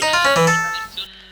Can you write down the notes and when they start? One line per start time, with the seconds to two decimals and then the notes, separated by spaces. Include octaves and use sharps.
0.02 D#4
0.13 F4
0.25 C#4
0.36 E3
0.47 A4